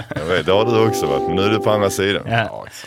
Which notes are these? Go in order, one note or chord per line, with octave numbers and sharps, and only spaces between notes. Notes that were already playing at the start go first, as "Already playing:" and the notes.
B3 C4 D4 F4 G4